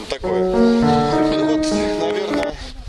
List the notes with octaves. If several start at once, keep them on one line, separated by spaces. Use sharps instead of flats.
F#3
A#3
D3
D#4
D#4
G#3
G#4
D4